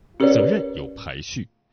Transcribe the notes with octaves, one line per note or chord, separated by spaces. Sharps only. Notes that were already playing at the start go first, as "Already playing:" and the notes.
C#4 G4 A#4 B4 C#5 D5